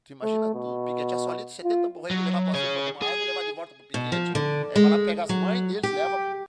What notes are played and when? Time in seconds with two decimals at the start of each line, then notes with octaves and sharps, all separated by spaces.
0.23 A3
0.54 B2
1.64 F4
2.11 F#3
2.54 G#4 C#5
3.02 G#4
3.94 B2
4.12 F3
4.35 D3
4.76 G#3
5.29 F#3
5.83 G4